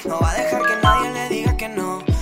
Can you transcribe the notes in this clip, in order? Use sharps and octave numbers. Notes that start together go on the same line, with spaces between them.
D#5
D6 G#6
F#5 C6 E6 F#6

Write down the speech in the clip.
No va a dejar que nadie le diga que no.